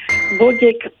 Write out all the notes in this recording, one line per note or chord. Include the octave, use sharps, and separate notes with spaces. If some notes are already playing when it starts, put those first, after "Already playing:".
C7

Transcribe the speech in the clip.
budík